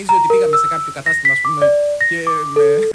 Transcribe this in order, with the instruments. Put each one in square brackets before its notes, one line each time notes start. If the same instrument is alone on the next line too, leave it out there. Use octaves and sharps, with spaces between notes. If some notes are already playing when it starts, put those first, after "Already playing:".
[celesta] A#5
A#4
E6
A#6
B6
D6
D5
A#6
D6
A4